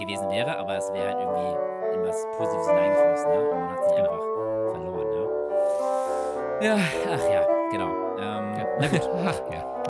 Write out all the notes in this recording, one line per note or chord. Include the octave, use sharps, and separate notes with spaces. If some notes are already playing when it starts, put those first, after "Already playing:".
Already playing: E4
G2
G2
G2
B3
D3
F#3
A3
A3
E3
D4
D3
D3
C4
G3
A3
A2
F#3
A2
D2
G3
C4
D2
C3
C3
E2
G3
E4
F#2
B3
F#3
C2
C2
C2
C2
B3